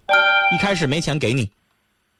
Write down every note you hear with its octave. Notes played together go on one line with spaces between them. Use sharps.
D5 G5 A5 F6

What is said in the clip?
一开始没钱给你，